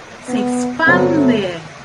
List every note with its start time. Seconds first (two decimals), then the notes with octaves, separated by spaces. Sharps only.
0.28 B3
0.86 G2 D3 F#3 B3 C4
1.16 A3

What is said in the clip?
se expande